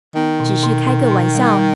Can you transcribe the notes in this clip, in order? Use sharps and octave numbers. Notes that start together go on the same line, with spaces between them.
D#3 B3
B2
B2
B2
B2
G3
G3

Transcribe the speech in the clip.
只是开个玩笑。